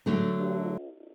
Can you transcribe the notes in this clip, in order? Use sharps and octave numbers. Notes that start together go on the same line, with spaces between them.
D3 F#3 A3 D4